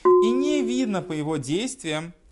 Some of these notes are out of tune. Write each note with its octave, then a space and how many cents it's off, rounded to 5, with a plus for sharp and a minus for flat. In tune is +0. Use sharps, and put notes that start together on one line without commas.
F#4 -40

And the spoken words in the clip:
и не видно по его действиям,